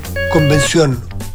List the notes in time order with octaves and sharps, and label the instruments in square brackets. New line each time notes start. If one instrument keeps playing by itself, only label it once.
[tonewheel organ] C#5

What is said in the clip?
convención